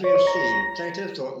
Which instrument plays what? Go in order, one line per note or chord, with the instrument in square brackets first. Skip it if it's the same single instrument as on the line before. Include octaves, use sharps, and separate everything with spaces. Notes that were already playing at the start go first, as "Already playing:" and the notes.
[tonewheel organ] C#5
C#5
A#5